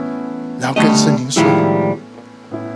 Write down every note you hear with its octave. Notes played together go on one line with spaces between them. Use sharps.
D2 D3 G3 A3 D#5
A2 D#3 F3 G3 G#3 E4